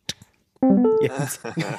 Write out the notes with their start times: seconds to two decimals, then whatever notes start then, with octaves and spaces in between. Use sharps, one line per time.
0.63 C4
0.70 G3
0.77 B3
0.85 A4